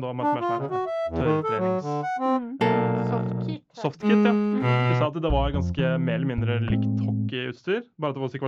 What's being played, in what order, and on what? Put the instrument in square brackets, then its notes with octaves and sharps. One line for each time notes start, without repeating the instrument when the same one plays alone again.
[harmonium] D4
F4
C#3
F#4
E5
E2
D#3
A4
F#3
D3
F#5
C4
[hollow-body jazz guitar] B1 A#3 A4
[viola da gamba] G#3
B2
[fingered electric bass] A#1
F2
E3
A2
A2 G#3 C4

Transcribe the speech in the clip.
da var det mer sånn her tørrtrenings... Mm. eh, Softkit, ja. Softkit, ja. Mm. Vi sa at det var ganske mer eller mindre likt hockeyutstyr, bare at det ikke